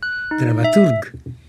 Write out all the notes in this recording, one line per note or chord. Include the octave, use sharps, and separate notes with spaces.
F#6
D#4
E5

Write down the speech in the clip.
כדרמטורג.